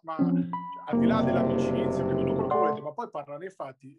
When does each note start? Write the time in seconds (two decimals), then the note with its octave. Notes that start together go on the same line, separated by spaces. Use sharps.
0.19 F3 C4 C#4
0.53 B5
0.93 F#1 G2 C3 A#3
2.51 A3 D5 F#5 C6